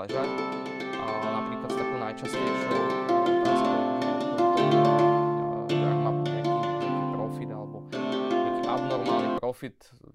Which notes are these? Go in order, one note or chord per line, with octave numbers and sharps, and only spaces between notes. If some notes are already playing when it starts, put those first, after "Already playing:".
C3 G3 A4
A4
A4
A4
A4
G4
C5
A4
C3 A3
G4
A4
A4
C3 G3 C5
A4
C5
G4 A4
G4
F4
F4
C3 A3 F4
D4
D4
D4
F4
D3 A3 G4
F4
D4
F4
D3 F3 A3 D4
D4
F4
D4
D3 G3 C4
C3 A3 D4
G4
F4
D4
D4
G4
C3 F3 A3 G4
C5